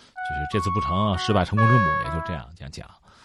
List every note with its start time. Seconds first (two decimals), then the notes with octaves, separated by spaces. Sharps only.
0.17 F#5
0.53 C#6
1.13 F#4
1.58 C#5
2.04 E4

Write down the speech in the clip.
就是这次不成，失败成功之母，也就这样讲讲。